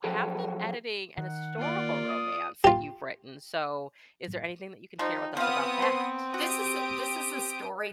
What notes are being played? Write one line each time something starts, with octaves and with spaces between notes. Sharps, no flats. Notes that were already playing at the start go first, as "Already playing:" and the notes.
F3 F#3 G#4 A4
D#3 F#5
A#3 F4 D5
D#6
F4 G4
F3 G3 D#4
F3 B3 C4 F5 D#6
C5
F#4 G4 D#6 D7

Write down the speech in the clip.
have been editing an historical romance that you've written. So, is there anything that you can share with us about that? This is this is a story